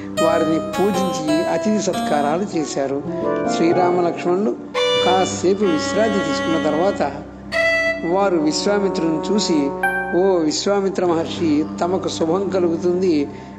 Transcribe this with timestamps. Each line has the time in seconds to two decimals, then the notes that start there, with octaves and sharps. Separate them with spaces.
0.17 D#5
0.74 C#4
0.94 C4
1.28 E4
1.93 A#3
2.53 F#4
3.05 F3 E4
3.21 A3 D4 B4 C5 D5
3.44 A#3 C4 F5
3.70 C#3 G4 G#4 F#5
4.75 B4 D5 D6
5.64 C#4
7.52 E5
8.17 F#3
9.83 G5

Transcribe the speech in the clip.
వారిని పూజించి అతిథి సత్కారాలు చేశారు. శ్రీరామ లక్ష్మణులు కాసేపు విశ్రాంతి తీసుకున్న తర్వాత వారు విశ్వామిత్రుని చూసి ఓ విశ్వామిత్ర మహర్షి తమకు శుభం కలుగుతుంది.